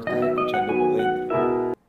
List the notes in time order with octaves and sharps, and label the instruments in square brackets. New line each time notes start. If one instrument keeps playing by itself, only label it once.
[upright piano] D#3 F#3 B3 F#4 [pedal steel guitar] D#5
[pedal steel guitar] E5
D#5
F#5
[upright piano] D#3 F#3 B3 F#4 [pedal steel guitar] G#5
[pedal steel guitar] F#5
[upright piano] B2 G#3 B3 E4 A#4 [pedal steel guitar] E5